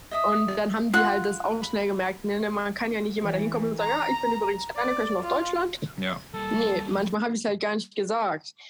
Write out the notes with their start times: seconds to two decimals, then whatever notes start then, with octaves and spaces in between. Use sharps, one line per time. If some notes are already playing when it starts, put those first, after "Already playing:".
0.11 D#5 E5 D#6
0.94 F4 F#5 F#6
1.62 B5
3.22 E3
3.80 A#5
4.78 D5
5.23 F4
6.34 G3 A#3 A4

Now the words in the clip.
Und dann haben die halt das auch schnell gemerkt. Ne? Man kann ja nicht immer da hinkommen und sagen, ja, ich bin übrigens Sterneköchin aus Deutschland. Ja. Nee, manchmal habe ich es halt gar nicht gesagt.